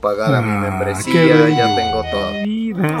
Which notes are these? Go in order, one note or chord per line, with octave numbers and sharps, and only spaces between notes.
E4
F#5
D#5